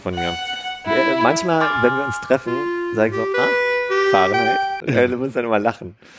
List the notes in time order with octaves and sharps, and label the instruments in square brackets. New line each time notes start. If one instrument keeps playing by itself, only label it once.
[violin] F#5
E4
[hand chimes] G#5 C6 D6 F6 A6
[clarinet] F4
G4
B4
G4
G5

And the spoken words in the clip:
von mir. Und er, manchmal, wenn wir uns treffen, sage ich so, ah, Fahrenheit. Er muss dann immer lachen.